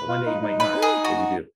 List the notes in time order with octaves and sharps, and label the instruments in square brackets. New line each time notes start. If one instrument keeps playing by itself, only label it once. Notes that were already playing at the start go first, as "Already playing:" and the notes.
Already playing: [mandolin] B4
[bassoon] F4
D#4
D#4
[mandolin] B4
G#4
F#4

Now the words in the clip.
One day you might not, Ugh. but you do.